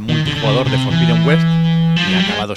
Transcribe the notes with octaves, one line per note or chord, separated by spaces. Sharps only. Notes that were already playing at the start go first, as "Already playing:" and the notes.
D#3
D3
D3
C#3
C3
E3
F3
F#3
G3
G#3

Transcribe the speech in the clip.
multijugador de Forbidden West, y ha acabado